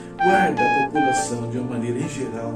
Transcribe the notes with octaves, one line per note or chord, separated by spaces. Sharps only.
G5
G#5
G5